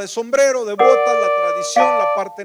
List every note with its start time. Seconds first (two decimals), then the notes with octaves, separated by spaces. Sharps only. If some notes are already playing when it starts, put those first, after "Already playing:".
0.79 A#4 D5 F#5 D6
1.76 D5 F5 A5